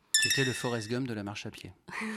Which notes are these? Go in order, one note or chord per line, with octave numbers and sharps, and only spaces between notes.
A6
E7
A#6